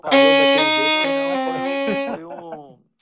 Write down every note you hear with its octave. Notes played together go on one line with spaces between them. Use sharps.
C#4
D#4
C#4
C4
C#4